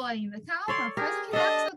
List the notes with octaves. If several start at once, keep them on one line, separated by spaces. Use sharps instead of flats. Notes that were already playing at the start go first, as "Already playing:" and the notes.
A4 C#5 D5 C6
G4 G#4 A#4
D4 A4 D#5 A5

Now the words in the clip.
ainda. Calma, faz o que dá com seu